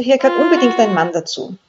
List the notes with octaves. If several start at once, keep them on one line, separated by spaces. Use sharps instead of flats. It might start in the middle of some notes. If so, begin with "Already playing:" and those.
F4
F#4